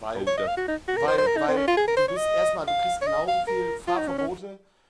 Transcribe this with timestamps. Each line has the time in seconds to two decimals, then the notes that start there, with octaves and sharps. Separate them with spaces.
0.27 C#5
0.38 D#5
0.48 F5
0.57 F#4
0.68 D#4
0.88 F#4
0.97 A#4
1.08 C5
1.18 C5
1.27 A#4
1.37 D#4
1.48 C4
1.57 C#4
1.68 F4
1.77 G#4
1.88 A#4
1.97 C5
2.08 C#5
2.17 D#5
2.67 F5
3.02 C#5
3.07 D#5
3.28 F5
3.47 A#4
3.88 F4
3.98 D#4
4.07 C#4
4.18 C#4